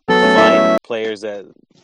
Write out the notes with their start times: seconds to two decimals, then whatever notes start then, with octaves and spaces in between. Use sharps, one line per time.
0.08 F#3 B3 A4
0.22 A3 C#4
0.37 B3 E4 E5
0.52 A3 C#4